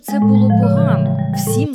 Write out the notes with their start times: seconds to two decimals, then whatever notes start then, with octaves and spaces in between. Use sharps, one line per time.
0.08 G#3
0.22 A2
0.35 A3
0.50 F3
0.63 C#3
0.77 E3
0.91 G3
1.06 G3
1.19 G3
1.33 G3
1.47 A2